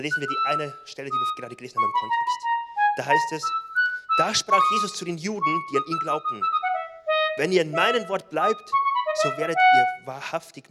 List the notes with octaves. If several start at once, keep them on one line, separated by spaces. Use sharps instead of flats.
F#6
E6
D#6
C#6
B5
A#5
B5
A#5
G#5
A#5
E6
F#6
E6
C#6
D#6
C#6
D#6
E6
D#6
D#6
E6
D#6
F#5
E5
D#5
E5
D#6
C#6
C#6
B5
D#5
D#5
E5
E5
F#5